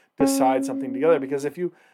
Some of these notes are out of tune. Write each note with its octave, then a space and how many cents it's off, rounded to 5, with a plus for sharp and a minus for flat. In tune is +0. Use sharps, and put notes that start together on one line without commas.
C#4 -30